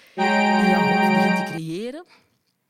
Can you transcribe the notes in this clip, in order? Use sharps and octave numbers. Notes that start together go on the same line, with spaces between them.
F#3 G#3 G5 A#5 D7